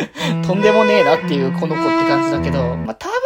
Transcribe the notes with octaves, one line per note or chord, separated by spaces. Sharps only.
E3
B4
F3
E4
E2